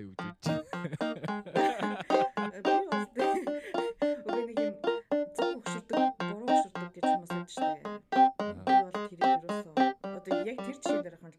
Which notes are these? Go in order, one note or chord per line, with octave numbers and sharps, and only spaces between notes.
F3
A#3 D#4
F3
A#3 D#4
G#3
D#4 G4 C5
G#3
D#4 G4 C5
G#3
D#4 G4 C5
G#3
D#4 G4 C5
D4
F4 A#4
D4
F4 A#4
D4
F4 A#4
D4
F4 A#4
F3
C4 D#4
F3
C4 D#4
F3
C4 D#4
F3
C4 D#4
G#3
C4 G4
G#3
C4 G4
G#3
C4 G4
G#3
C4 G4
G3
D4 F4
G3
D4 F4